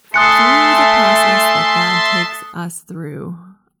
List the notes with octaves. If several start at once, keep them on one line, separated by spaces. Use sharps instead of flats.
A3 E5 G#5 A5 C6 D#6 F#6 C#7